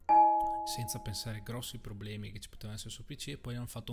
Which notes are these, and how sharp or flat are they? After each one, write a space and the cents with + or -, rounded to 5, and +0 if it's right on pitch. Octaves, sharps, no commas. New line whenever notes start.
E4 +0 D#5 +5 G#5 +25